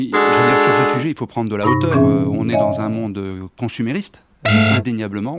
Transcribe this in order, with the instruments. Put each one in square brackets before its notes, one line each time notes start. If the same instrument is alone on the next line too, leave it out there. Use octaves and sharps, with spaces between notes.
[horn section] G#3 D4 F#4 G#4 A4
[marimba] G2 C3 D#4 B5 C#6 A#6
A#2 E3 C4 C#4 G#4 E5
C#5 D#5 E5 G#5
[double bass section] G#2 A3 [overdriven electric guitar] E5 F5